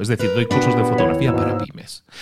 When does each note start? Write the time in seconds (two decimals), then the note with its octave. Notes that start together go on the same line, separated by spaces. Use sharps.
0.19 A#4 B4
0.51 A#2 B3 D4 F#4 G4 B5
0.98 D#2 E4 C#5
1.28 G#2 B2 A#3 E6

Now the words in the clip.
Es decir, doy cursos de fotografía para pymes.